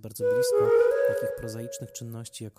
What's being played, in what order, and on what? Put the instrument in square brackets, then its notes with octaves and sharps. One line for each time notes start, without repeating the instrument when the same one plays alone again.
[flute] B4
G#4
A#4
B4
C#5